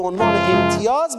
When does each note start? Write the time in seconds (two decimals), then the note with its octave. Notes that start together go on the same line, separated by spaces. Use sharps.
0.20 F#2 C#3 F3 G#3 F4
0.51 F#2 C#3 F3 G#3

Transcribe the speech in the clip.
عنوان امتیاز